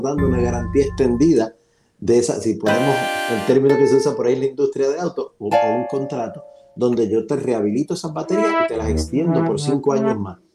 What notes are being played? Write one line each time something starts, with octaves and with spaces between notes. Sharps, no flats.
G1 D2 G2 F3 C6 A6
C4 D4 F4 G4 B4 C5 D#5 G5
A4
C#5 D5 F5 G#5 A5
E4
D#2
E3
D3
A3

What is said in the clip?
dando una garantía extendida de esa, si ponemos el término que se usa por ahí en la industria de autos, o, un contrato, donde yo te rehabilito esas baterías y te las extiendo por cinco años más.